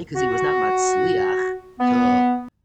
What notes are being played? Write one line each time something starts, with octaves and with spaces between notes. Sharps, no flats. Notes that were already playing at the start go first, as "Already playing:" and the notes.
F#4
B3